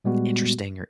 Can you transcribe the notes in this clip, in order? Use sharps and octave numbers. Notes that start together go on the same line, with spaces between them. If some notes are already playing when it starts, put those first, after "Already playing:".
A#2 G3 G#3 B3 F#4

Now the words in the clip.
interesting or